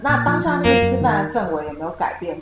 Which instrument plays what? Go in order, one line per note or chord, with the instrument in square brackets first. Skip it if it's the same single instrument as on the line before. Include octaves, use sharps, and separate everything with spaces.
[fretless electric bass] A#2
F3
F3
[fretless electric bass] F#2 [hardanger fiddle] A#3
[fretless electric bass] F#2
D#3